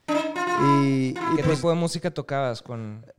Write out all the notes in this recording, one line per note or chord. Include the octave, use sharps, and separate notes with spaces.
D4
D#4
F4
F4
E4
F4
E4
B3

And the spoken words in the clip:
Y, ¿Y qué pues, tipo de música tocabas con...?